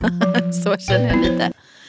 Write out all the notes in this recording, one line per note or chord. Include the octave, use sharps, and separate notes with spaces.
F3
F#3
A#2 B4 D5 G5
G3 B3 C4 E4
F3 C5 C#5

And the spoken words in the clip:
Så känner jag lite.